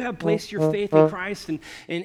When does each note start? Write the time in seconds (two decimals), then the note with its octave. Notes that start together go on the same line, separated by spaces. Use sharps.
0.23 E3
0.58 D#3
0.93 D#3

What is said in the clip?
have placed your faith in Christ and and